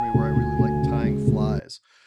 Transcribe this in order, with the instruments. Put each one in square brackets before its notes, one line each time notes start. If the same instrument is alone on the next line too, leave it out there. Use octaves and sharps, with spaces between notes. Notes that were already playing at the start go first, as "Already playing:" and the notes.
Already playing: [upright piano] G#5
D2
D2
D2
C#3
G#3
D2